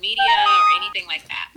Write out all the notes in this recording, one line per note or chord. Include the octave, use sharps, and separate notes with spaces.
G5
A#5
G#5
D#6